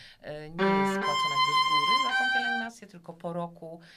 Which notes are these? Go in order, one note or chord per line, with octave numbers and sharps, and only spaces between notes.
G3
C6
G5